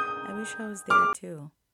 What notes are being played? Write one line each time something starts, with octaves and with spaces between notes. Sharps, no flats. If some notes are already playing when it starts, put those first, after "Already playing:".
Already playing: D#6 G6
D6 F6